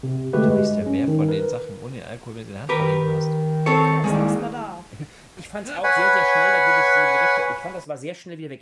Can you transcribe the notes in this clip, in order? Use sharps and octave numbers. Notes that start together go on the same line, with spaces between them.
C3
D3 G#3 A3 F#4 G4 B4
G2 G#3
C#4
D#3
A#4 B4
D#3 G4 A#4 B4
C4 A4 C#5
C2 D#3 G#3 A#3
B4 C#5 F#5 G#5 B5